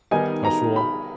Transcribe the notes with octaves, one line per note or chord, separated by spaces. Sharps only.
D#3 G3 B3 D#4 G#5
A#5
B5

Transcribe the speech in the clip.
他说，